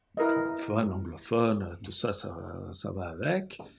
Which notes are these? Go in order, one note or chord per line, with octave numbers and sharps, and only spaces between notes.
E4 A#4 B4 D#5